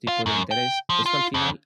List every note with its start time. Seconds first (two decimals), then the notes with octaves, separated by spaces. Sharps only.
0.08 F4
0.26 F#2
0.51 G5
0.90 F3
1.06 F4
1.34 F2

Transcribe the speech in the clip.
tipos de interés, esto al final